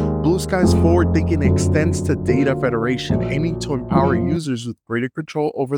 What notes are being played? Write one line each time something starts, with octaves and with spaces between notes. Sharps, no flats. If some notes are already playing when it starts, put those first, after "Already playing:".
Already playing: D#2 D#3 G#3
F1 F2 F3 G#3
F#1 F2 D3 F#3
D3 F#3 A#3 F4 A#4
A#1 A#2 F#3
F#1 F#2 F3